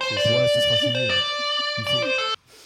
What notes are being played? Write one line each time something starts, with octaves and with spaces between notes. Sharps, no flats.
C5
D5
C5
D5
D5
C5
A4